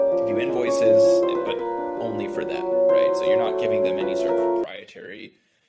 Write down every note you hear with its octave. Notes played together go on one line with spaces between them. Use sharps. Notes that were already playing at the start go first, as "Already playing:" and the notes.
Already playing: G3 A#3 C#4 D5
F3
E4
G#3
C#4 C#5
F3
E4
G3 C5
B4
F4
A#4
A#3 B4
D4
G3
F4
F#3
F#3
B3
E4 C5
F#3
F#3
A3
A3
C#4
F4 B4
A3
A#4
A3